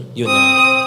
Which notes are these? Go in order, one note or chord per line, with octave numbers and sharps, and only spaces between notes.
C4 D#6